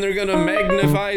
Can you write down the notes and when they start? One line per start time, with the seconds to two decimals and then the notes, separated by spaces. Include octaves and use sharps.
0.34 D#4
0.56 D#5
0.70 C#5
0.83 D3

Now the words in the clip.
they're going to magnify